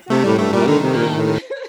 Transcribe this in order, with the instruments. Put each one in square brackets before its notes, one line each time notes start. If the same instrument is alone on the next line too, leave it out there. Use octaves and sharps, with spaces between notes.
[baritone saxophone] C3 [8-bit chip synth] A3
[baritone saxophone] A2 [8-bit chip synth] G3
[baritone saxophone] G2 [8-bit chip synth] A3
[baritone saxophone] A#2 [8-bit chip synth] G3
[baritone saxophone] D3 [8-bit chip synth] D#3
[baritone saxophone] C3
A#2
A2